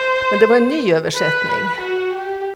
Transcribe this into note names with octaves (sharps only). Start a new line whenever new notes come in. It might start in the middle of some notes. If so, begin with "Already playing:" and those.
Already playing: C5
B4
B4
F#4
G4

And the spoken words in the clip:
men det var en ny översättning.